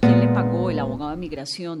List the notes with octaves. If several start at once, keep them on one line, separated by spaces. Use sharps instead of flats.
A#2 G#3 B3